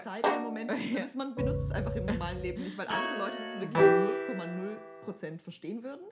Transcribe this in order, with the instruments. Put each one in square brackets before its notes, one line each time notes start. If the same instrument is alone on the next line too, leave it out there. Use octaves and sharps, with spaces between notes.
[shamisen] D4 D#4 F#4
[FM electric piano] A1 E2 G#2 C#3 B4 C#5
[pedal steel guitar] A3 A#3 D#4 F#4 C#5
[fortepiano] E3 G4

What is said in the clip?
Side-Eye-Moment. Ja. Das Man benutzt es einfach im normalen Leben nicht, weil andere Leute das wirklich zu 0,0% verstehen würden.